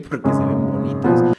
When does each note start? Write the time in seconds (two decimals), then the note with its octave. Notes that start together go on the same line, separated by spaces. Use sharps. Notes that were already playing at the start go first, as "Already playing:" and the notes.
0.24 G#1 F#2 C#3 G#3 C#4
1.04 B1 A#2 F3 B3